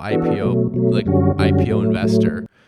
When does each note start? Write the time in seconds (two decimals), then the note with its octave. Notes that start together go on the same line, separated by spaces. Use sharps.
0.10 E3 B3 D4 F#4 A4
0.41 B2 F#3 A3
0.74 B2 F#3 A3
1.06 F#2 D3 G3 C#4 F#4
1.38 F#2 D3 G3 C#4 F#4
1.70 A2 F#3 A3
2.02 A2 F#3 A3